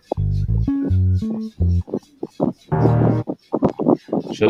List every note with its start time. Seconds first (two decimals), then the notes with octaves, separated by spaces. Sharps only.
0.18 G1
0.48 A1
0.68 C#4
0.90 F#2
1.22 A3
1.60 F2
2.72 D#2 A#2 D#3 G3